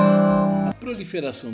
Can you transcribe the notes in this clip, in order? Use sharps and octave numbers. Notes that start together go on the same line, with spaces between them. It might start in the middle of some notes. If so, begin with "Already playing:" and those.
Already playing: E3 G3 D4 C5